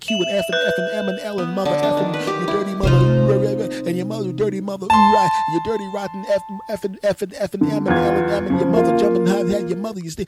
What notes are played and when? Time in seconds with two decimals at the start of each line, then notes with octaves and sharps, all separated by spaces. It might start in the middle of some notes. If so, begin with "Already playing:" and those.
0.08 E5 E7 F#7
0.53 B4 G6
1.38 B3
1.65 D3
1.83 D4
1.97 D#3
2.14 B4
2.27 G4
2.48 E4
2.83 C3 D#4 F4 C5
4.90 A5 C6
7.61 D3
7.88 E2 F4 G#6
8.50 C#3 F3
8.74 A#3 F4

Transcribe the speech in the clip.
Q and F and F and M and L and mother F and you dirty mother, and your mother, dirty mother, you dirty rotten F, F and F and F and M and L and M and your mother jumping, high, your mother, you